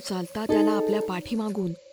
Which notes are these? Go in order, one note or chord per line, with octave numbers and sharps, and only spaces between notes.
D#4 G#4 A4 D#5